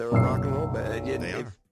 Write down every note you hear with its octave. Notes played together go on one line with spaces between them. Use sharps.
F#1 B1 E6 C7